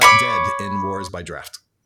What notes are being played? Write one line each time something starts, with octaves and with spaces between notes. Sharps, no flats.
C#5 B5 D6